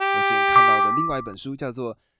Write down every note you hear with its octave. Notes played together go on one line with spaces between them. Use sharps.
G4
D6